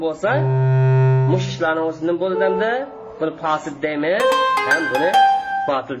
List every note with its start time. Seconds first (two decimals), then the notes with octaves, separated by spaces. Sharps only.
0.24 C3
2.32 A4
4.20 C5
4.32 C5
4.57 G#4
4.71 G6
4.95 G#5
5.14 G5